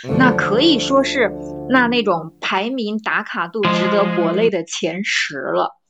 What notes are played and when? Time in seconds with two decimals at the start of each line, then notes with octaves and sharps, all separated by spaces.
0.09 D2 D3 F3
3.65 F3 G#3 D#5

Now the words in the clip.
那可以说是那那种排名打卡度值得国内的前十了。